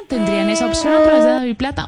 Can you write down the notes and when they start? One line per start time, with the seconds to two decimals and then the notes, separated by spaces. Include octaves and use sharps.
0.14 E4
0.84 D#4